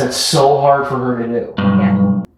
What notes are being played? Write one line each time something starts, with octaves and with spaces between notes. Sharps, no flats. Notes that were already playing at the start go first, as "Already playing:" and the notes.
B1 G2